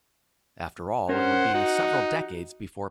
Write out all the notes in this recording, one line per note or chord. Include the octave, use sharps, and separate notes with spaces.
C#4 A#4 C5 F#5
D#4 F#4